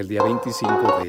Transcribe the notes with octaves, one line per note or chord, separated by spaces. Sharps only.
C5
F#4 G#4
A4 C#5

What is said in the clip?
el día 25 de